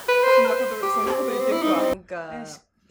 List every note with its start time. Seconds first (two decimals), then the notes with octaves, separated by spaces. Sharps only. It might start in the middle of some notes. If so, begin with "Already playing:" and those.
0.08 B4
0.23 C5
0.83 G4
1.06 C4
1.29 B3
1.40 C4
1.52 E4
1.62 D#4
1.74 C4